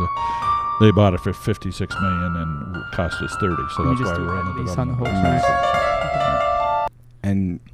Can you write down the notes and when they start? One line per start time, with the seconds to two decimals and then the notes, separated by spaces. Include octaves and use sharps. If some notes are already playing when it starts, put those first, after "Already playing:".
Already playing: C#6
0.17 A#5
0.42 D6
1.91 F6
1.96 E6
2.74 F6
2.93 G6
3.12 F6
3.32 E6
3.51 D6
3.77 C#6
4.03 F6
4.29 C#6
5.05 F5
5.25 F5
5.43 C#5
5.63 D5
5.74 F5
5.82 E5
6.01 F5
6.14 E5
6.20 D5
6.40 F5
6.60 A5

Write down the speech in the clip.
a they bought it for fifty six million and w- cost us thirty, so And that's why we're in the head lease on the development whole business. place? So- Okay. Right. And